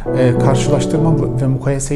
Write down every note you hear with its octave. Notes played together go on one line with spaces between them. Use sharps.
B2 B3 E4 B4
B2 F#3 A3 F#4
F#3 D4 F#4 A4
B2 A3 E4 A4